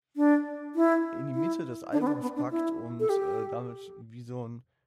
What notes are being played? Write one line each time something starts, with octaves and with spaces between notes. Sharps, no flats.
D4
E4
E4
D4
B3
D4
B3
D4
E4
A4
G4